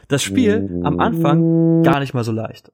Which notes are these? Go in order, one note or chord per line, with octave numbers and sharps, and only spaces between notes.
G2
F2
E3